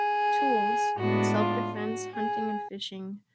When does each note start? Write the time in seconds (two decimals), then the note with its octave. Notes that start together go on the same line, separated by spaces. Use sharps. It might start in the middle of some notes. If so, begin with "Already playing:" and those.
Already playing: G#4
0.98 A2 G#3 B3 D4 F#4
1.37 F4
1.76 F#4
2.15 G#4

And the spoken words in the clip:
tools, self defense, hunting and fishing,